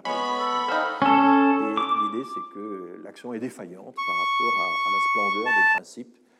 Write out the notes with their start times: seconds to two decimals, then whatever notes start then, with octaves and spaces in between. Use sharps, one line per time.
0.05 G#3 B3 C#5 B5 C#6
0.39 A4
0.68 C4 D#4 A4 F5
1.02 C#4 A4
1.77 D6
3.98 C#6
5.46 A5